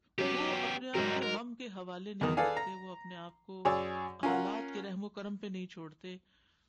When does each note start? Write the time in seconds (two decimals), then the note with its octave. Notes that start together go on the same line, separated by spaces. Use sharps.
0.18 F#3 B3 C#4 G4
0.95 G#2 F#3 G3 A#4
1.23 A#4
2.21 E2 D#3
2.37 G#4 A4 B4 D5 F5 G#5
2.57 A#5
3.65 F#2 G#4 C#5 D5 E6
4.23 C#4 F4 A#4 F#5